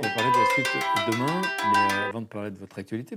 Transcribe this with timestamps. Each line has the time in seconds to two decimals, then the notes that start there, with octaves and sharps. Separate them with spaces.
0.03 G4
0.18 B3
0.34 C5
0.50 C5
0.65 G4
0.81 E4
0.96 E4
1.12 E4
1.28 G4
1.43 G4
1.58 E4
1.74 G4
1.89 B3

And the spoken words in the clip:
On va parler de la suite demain, mais euh, avant de parler de votre actualité,